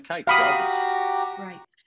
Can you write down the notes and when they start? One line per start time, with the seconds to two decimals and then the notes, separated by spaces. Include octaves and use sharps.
0.27 F#4 G4 F5 A#5 B5 D#6